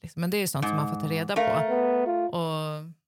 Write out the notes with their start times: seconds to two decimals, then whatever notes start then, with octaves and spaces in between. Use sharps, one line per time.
0.62 G#2
1.36 A3 A#4 F5
1.69 B3
2.07 F4